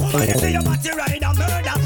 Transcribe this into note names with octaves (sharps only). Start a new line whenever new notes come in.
D3
A2
G#2
C3
E2